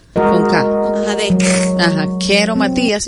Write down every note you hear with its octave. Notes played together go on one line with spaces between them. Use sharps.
G#3 F#4 A#4 D#5
F#3
C4